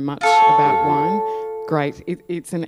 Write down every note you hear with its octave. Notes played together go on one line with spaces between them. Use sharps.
F4 A4 C#5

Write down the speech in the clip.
much about mm-hmm. wine? Great. It, it's an